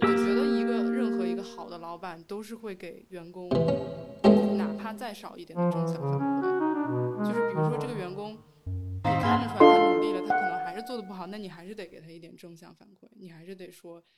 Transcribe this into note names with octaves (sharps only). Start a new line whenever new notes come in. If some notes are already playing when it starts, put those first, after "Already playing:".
A#3 G4 E6
C3 E3
C#4
G#3 A3 B3 C#4 E4 G4
F3
E3
C#3
C#4
F#4
D#4
D4
B2
G#3
A#4
D#3
D3
F#2
A2 D#3 C4 F5 A#5 B6
G#2 A#3 G#4 B4 F5 F#5 G#5 C6
D4 F4 A4 D#5 C6
F#5